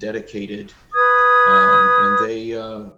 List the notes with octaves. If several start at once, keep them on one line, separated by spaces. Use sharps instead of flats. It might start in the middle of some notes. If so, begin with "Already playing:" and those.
B4 D#6 G#6